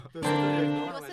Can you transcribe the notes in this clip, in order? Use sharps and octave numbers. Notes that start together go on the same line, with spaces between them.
D3 A#3 C4 D4 D5 A5